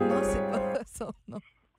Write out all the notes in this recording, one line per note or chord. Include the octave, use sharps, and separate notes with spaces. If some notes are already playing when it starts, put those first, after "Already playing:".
Already playing: G#2 G3 C4 F4 G4 G#4
C#5
C#5
C5